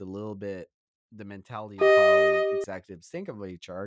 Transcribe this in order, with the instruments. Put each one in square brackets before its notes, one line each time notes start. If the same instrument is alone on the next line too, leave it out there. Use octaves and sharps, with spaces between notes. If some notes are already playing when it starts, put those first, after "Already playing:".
[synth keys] G4 [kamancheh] D#5